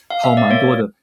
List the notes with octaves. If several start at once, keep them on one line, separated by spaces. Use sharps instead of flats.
F5
E5
D5
A#3 C#5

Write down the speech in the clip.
好蛮多的。